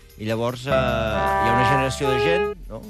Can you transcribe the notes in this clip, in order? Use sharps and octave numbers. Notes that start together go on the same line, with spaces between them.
C#2 E5
G3
G#4